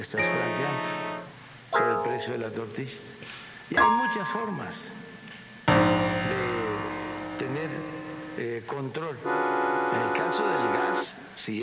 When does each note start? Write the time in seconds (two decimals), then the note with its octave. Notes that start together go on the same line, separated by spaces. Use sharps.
0.17 F3 A3 D#4 G#4 C#5 A#6 D7
1.73 A#3 G#4 A#4 C5 E5
3.77 A#5 C6 D6 G#6
5.68 A#1 G#2
9.24 C#4 D4 F4 F#4 G#4 B4